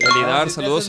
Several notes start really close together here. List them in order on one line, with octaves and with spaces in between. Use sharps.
C7 F6 C#6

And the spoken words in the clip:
El Idar, sí te saludos